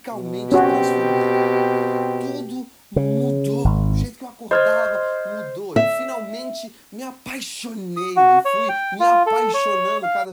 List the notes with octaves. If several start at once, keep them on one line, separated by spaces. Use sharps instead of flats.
B2
C4 C#4 F#4 G4
C#3
G#1
C5 D#5 F6 G#6
E5
D#6
F#4
C#5
G5
F4
A4
C#5
F5